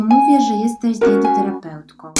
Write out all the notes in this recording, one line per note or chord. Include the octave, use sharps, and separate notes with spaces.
G#5
C#4 F#4 A#4 A#5
G#5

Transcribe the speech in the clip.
mówię, że jesteś dietoterapeutką,